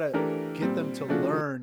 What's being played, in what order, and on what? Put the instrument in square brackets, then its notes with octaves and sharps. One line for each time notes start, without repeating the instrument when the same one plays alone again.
[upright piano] E3 A3 D4 G4 A#4
A#2 G3 C4
C#3 F3 A3 D4 F#4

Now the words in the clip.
to get them to learn